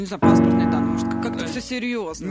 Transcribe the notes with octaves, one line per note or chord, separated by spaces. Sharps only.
F#2 A#2 E3